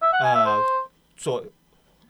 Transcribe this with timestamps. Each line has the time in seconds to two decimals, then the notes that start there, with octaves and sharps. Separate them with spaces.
0.02 E5
0.13 F#5
0.24 G#5
0.34 E5
0.45 C5